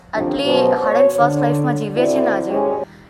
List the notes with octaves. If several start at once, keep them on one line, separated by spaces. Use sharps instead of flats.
D#2 D3 F3 C4 D4 G4
F#2 B2 C5
C#5
D3
C4 E4 F#4 A4 D5
G#2 G#3 C#4 G4 C#5